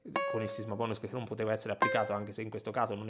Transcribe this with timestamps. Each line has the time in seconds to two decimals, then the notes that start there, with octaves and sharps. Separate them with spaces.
0.16 C#5
1.82 C5